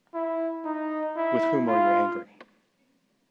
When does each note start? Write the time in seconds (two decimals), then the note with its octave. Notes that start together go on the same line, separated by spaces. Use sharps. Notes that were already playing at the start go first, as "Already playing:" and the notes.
0.14 E4
0.65 D#4
1.16 E4
1.67 F4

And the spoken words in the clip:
With whom are you angry?